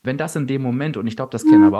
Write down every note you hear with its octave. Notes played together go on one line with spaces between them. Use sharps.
D#4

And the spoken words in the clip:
Wenn das in dem Moment, und ich glaube, das kennen aber